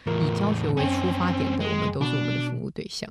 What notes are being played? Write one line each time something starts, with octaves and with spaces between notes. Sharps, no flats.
E2 A2 F4 A#4
F#2 C4 C#4 G5 G#5
G#3
B2 D4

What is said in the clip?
以教学为出发点的，我们都是我们的服务对象。